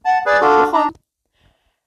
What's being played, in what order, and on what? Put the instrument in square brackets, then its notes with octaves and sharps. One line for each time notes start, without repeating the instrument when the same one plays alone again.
[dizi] F#5 [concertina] A5
[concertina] G#4 B4 [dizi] D5
[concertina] D4 F4 F#4 [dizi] A4
[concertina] D4 [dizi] A#5